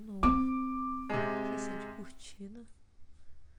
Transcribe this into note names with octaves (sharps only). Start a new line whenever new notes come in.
C4 D6
C3 G#3